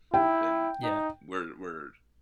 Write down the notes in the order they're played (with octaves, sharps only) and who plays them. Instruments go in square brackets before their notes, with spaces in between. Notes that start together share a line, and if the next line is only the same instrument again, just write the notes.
[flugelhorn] E4 [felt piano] G5
[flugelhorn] D#4